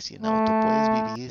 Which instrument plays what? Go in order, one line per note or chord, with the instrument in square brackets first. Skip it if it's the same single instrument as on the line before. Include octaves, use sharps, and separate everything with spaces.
[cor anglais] A3